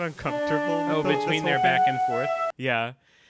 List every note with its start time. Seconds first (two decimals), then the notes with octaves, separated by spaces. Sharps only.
0.24 D4
1.03 G#4
1.46 F#5
2.12 E5